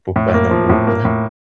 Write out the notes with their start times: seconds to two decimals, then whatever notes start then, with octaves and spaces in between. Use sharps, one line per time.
0.16 A2
0.34 A#3
0.51 F3
0.69 A2
0.87 A#3
1.05 A2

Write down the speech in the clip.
por Pernambuco, né?